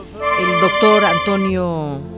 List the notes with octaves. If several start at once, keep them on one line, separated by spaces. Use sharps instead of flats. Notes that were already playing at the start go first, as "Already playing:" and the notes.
D5 C6 D6